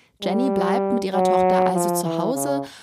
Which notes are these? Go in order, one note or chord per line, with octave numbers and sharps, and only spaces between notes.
G3
F#3
F3
E3
C#3